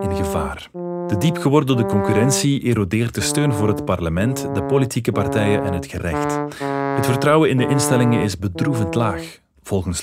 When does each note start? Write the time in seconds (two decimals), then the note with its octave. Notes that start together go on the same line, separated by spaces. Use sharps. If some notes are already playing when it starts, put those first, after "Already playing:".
Already playing: G3
0.75 F3
1.73 G3
3.20 D3
4.17 C#3
5.14 C#3
6.12 D3
6.61 C#3
7.59 D3
8.56 E3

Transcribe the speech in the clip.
in gevaar. De diep gewordelde concurrentie erodeert de steun voor het parlement, de politieke partijen en het gerecht. Het vertrouwen in de instellingen is bedroevend laag. Volgens